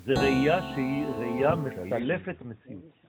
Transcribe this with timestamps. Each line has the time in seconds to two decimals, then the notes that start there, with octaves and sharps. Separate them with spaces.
0.16 C#2 E3 A3 C4 C#4 F#4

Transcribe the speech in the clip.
זה ראייה שהיא ראייה מסלפת מציאות,